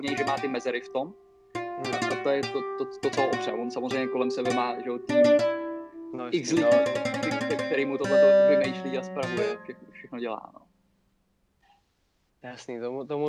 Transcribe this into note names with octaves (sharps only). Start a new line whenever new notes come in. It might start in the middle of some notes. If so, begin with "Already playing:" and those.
F#4
F4
F#4
G4
F4
G4
F#4
F4
F#4
G4
F#4
E4
F4
F#4
G4
F4
F#4
D4
D4
E4
D4
C#4
C4
C#4
C4
C#4
C4
C#4
C4
C#4
C4
G3
F#3
F3
G#3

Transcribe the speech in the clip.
něj, že má ty mezery v tom. Hmm. A, a to je to, to, to, co ho opře. On samozřejmě kolem sebe má že, tým no, x lidí, no, no. který mu tohle vymýšlí a spravuje, vše, všechno dělá. No. Jasný, tomu, tomu